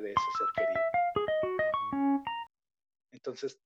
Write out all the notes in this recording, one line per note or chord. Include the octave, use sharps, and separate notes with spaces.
C6
E6
E5
E5
F5
G#4
D#5
F#4
D#5
C#6
C#4
A#5